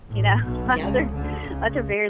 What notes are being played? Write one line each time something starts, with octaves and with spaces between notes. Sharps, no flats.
A1 A2
B1 B2
C#2 C#3
D2 D3
C#2 C#3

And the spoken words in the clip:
You know, lats yep. are lats are very